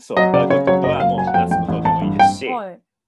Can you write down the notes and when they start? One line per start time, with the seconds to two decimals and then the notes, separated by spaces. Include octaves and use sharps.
0.17 F#3 D#5
0.33 C#3 D5
0.50 C#3 C#5
0.67 F#3 C#5
0.83 F#1 D#5
1.00 F#3 F5
1.17 F#3 G#5
1.27 F#5
1.34 F2 G5
1.51 A1 G5
1.69 A1
1.85 A1 A5
2.02 G2
2.19 G5